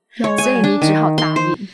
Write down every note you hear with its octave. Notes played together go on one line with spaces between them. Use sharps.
C#5
G#5
D4
D#3
C6
C5